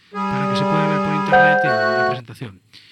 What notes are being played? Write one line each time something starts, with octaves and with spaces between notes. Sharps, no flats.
G3 G#4
C5 F#5 G6
A3 F#4 F#6